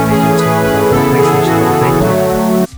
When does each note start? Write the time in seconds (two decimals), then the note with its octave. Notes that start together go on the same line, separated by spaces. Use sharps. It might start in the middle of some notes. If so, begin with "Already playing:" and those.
Already playing: E3 A3 C#4
0.10 G#4
0.38 B4
0.64 B4
0.91 C#3 E3 B3 E4 A4
1.18 G#4
1.45 F#4
1.98 D3 F#3 A3